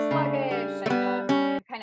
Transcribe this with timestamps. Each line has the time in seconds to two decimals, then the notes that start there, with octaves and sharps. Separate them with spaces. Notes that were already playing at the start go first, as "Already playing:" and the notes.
Already playing: A3 D4
0.11 C#3
0.51 G3
0.86 A3
0.90 G3 B3
1.29 G3 C#4